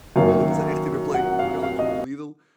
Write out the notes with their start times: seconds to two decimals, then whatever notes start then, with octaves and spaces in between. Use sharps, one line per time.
0.16 F#2 D#3 F#3 A#3 F5
1.14 F#5
1.39 F5
1.63 F5
1.79 D#5